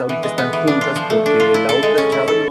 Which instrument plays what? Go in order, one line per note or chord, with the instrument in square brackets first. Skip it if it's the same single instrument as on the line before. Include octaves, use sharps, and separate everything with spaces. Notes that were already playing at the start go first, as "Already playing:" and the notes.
Already playing: [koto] B3
E3
G#3
B3
E3
D4
F4
F3
A3
D4
F4
E4
A4
G#3
C#4
E4
A4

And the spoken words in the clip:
ahorita están juntas porque la otra chava, no me